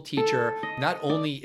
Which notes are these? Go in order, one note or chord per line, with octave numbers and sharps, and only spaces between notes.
A4
D#5
D5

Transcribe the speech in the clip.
teacher. Not only